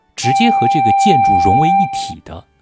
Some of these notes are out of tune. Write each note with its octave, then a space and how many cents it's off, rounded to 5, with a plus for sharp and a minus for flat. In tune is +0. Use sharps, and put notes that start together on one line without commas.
G5 +10